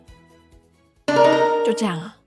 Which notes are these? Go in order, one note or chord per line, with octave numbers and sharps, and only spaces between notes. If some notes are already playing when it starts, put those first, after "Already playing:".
D4
A#4
D#4
A#4